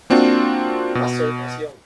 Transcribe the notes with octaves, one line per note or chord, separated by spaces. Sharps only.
A#3 C4 D4 F4 F#4
B2